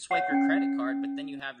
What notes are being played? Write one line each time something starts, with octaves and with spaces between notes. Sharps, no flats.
C#5 F#5
C#4 G5